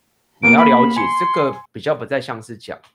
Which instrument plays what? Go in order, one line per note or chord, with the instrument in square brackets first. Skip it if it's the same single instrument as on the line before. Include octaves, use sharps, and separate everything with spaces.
[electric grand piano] D#2 A#3 B3 [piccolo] D7
[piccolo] B5
[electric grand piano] G#5 C#7 [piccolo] C6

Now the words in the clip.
你要了解这个比较不再像是讲